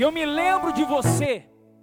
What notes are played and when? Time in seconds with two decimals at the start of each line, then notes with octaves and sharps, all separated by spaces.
0.34 D4 F#5 D6
1.04 A#2 E3 F#4